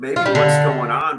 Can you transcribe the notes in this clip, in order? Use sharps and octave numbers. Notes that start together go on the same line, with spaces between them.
F4
G3
D3